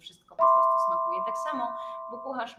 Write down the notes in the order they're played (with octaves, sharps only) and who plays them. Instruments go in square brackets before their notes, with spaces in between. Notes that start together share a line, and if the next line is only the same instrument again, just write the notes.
[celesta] E5 B5 C6 D6